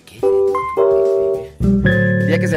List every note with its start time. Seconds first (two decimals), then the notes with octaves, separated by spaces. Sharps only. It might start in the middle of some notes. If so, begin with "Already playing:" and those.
0.23 D4 G4 B4
0.55 C6
0.77 G4 A#4 C#5 E5
1.60 B1 F3 G3
1.83 A2 D3 F#3 C5 G#6 A6